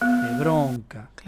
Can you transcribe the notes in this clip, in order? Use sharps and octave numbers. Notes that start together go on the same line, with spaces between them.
B3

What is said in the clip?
de bronca,